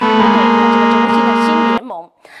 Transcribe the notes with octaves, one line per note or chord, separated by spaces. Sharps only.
A3 B3
G#3 A#3
G#3 A#3